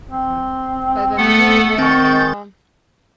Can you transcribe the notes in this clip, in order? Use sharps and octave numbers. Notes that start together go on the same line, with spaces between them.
C4
A3 B3 A4 F#5
D#3 C4 C#6 G6 A6